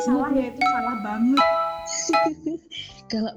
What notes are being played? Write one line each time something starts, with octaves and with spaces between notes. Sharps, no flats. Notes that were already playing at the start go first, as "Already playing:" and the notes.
Already playing: B4 G#5
F#5 E6
E5 G#5 B5 E6
E5 G#5 E6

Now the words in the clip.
salah ya itu salah banget. Galak